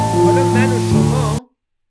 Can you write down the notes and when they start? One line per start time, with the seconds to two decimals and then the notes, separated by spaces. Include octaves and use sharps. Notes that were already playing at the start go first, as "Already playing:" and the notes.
Already playing: A1 A5
0.13 F3
0.53 A2
0.91 D2